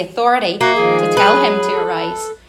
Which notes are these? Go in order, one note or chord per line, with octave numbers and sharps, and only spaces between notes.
A#3 F#4 E5
D#3 F3 G#3 G#4
F#3 B4
A4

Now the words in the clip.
authority to tell him to arise.